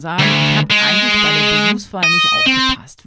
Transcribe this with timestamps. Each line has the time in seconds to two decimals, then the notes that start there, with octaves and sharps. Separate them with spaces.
0.19 D2
0.71 G#3
2.03 D#5
2.46 C4